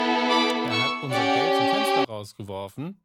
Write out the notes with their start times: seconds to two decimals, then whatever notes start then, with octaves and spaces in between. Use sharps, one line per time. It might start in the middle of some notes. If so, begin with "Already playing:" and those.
Already playing: B3 E4 A4
0.29 B5 D6
0.70 C#6 E6
1.10 C#4 G4 D5 F#5